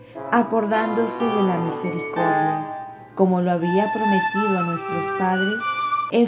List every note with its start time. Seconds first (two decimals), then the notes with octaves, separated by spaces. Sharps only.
0.15 C#3 E4
0.73 B2 F4
1.20 G4 G#4
1.53 D3 D4
1.84 C#7
2.16 G#3 D#4 G5 A5
3.64 A5
4.01 A5
4.36 E6
4.77 G4
5.33 F#6
5.61 D6